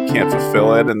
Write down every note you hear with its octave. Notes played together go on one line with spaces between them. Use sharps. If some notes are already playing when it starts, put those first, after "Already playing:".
Already playing: C4 E4
D3
A4
D3 D4 G4
D3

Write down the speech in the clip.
can't fulfill it and